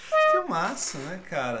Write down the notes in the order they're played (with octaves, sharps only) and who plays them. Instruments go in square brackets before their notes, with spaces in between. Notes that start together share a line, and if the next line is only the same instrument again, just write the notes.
[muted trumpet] D#5